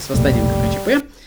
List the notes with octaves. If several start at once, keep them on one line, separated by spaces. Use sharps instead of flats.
F1 B1 A#2 G3 A3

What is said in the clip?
с восстанием ГКЧП,